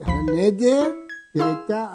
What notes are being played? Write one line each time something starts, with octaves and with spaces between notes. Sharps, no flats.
A#1 D#2 F3 B5 B6
B4
E4 C#5
G#6
E4 G#4 F5 C6 E6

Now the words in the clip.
הנדר היא הייתה